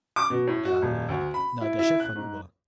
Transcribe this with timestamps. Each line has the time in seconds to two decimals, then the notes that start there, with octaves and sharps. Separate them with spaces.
0.16 D6
0.30 B2
0.47 A2
0.65 F#4
0.82 D#1
1.09 D2
1.34 B5
1.61 E4
1.79 E4
2.00 F#6
2.15 G#2